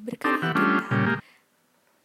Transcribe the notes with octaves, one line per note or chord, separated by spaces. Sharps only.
C4 D4 D#4 G4 A4
E3 G4 F#5
G3 A3 C#4 D4 F4
A#2 C#3 G3
G#3 A#3 G4